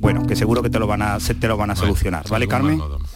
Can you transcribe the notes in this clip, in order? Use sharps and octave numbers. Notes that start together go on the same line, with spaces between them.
D#1 B2 D4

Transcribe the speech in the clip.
bueno, que seguro que te lo van a, te lo van a solucionar, ¿vale, Carmen?